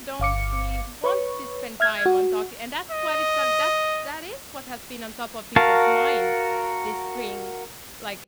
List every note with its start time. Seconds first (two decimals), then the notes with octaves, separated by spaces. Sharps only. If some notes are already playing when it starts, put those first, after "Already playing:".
0.20 G1 F5 D6 C#7
1.04 B4 C#5 C#6
1.80 E5 F6 G#6
2.06 F#4
2.91 D#5
5.56 F#4 A#4 F5 A5